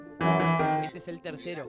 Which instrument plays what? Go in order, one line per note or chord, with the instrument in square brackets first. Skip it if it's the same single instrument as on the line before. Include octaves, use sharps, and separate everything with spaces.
[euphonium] F#2 [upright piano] E3
[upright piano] E3
D#3